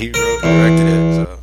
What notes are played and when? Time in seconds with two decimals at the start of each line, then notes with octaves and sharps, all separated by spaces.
0.14 A#4
0.43 E2